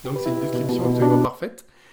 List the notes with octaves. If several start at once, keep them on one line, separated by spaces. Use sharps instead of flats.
B2 G4
B4
B2 E4
B2
B2
B2
B2
B2 D4